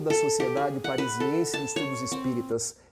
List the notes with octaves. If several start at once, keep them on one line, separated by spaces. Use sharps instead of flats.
A4
G4
G#4
F#5
B4
A4
A5
C#5
C4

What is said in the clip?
da Sociedade Parisiense de Estudos Espíritas.